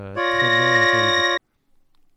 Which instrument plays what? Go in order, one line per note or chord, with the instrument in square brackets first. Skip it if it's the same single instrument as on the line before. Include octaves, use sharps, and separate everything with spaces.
[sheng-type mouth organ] F4 C#5 D5 [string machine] A#6